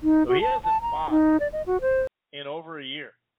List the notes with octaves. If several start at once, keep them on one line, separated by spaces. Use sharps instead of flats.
D#4
F#4
A5
A5
A#5
D#4
D5
D#5
F#4
C5